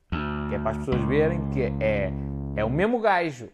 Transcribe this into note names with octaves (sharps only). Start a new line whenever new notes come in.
D2
C#2